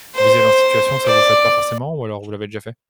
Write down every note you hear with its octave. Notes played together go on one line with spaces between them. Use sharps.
C5
D5